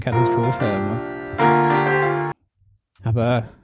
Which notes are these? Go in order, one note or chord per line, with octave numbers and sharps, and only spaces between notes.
C2 A#2 F3 F4 A#4
F4
D4 G4
D2 D3 A#3 F4 A#4
D4 G4
G4 C5
F4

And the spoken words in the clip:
Katastrophe immer. Aber